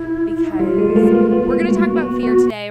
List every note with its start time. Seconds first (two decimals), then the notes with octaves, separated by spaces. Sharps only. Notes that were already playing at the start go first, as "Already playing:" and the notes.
Already playing: E4
0.44 D#4
0.52 E4
0.60 G3 F4
0.78 G#3
0.90 A3
0.96 A#3
1.14 B3
1.32 B3
1.51 B3
1.69 A#3 F#4
1.96 B3
2.23 B3